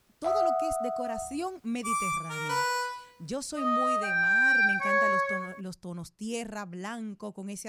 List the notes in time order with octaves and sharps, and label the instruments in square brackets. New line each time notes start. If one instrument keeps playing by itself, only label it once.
[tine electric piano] E5 F#5 D#6
[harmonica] D6
A#4
B4
[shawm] D#5
G5
C#5